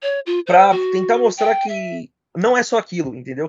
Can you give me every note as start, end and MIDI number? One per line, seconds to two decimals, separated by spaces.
0.03 0.20 73
0.26 0.40 65
0.47 0.67 72
0.71 1.31 66
1.37 1.67 79
1.69 1.97 76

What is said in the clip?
para tentar mostrar que não é só aquilo, entendeu?